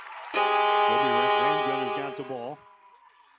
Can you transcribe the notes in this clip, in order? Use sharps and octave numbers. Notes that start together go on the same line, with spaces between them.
G#3 G4